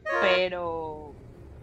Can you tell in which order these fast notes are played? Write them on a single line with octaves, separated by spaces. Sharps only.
D#5 C#5 F4 A#4